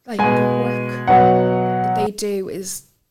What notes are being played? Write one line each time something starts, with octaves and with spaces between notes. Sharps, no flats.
B2 G#3 G#5
B2 F#3 F#5